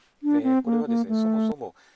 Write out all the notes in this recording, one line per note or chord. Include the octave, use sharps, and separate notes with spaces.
D4
C4
A#3
A#3
A3